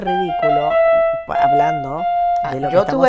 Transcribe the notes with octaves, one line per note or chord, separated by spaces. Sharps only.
G5
F5
E5
F5
F5
E5
F5
F5
F#5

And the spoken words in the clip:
ridículo, hablando Ah, de lo Yo que estamos